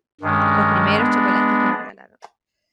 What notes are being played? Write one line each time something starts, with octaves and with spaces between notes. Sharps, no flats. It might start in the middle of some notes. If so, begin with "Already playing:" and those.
G2 D#3 G#3 C#4
G#3 B3 D4